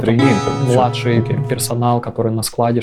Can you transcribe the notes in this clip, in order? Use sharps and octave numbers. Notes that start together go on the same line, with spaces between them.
A#2 C#3 B3 C#4 E4